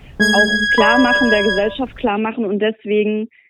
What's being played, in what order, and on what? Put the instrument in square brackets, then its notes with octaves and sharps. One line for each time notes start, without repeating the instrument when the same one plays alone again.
[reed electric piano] G#3 A3 [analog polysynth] G#6
[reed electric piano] D5 B5